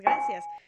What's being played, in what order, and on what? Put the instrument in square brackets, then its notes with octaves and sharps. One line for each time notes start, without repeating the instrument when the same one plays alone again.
[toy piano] G#5